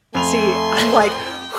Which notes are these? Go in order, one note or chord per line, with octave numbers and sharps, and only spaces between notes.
F2 A3 G#5 C6 F7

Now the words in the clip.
See, I'm like